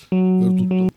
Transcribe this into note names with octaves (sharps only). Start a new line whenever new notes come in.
F#3
F#3